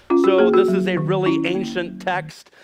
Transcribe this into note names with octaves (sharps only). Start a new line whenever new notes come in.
C#4 F4
F#4
A#3 G#4
F#4
F#3
D#3
C#4 E4
A#3
F#3
D#3